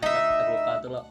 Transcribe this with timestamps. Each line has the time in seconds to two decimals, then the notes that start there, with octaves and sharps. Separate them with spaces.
0.02 D#4 E5